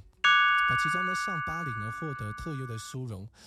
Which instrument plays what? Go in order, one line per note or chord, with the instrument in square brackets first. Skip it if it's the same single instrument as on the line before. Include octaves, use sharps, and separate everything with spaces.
[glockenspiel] D6 F#6 G#6 C#7 F7